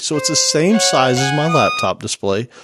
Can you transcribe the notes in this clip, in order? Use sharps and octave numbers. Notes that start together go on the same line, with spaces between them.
C5
C#5 F#5
F#5 G#5
D#6